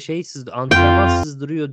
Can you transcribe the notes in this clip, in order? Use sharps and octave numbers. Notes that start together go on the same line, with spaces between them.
F2 F4 G5